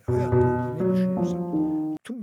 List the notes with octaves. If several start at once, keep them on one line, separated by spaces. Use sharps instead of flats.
B2
B2
F#3
F3
D#3